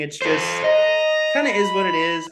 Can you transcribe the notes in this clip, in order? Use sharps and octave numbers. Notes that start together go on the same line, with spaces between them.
A4 C5
D#5 A#5
B5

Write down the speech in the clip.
It's just kind of is what it is.